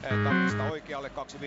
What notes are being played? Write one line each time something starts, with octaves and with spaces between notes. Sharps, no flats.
G#2
F#3 C4
G#2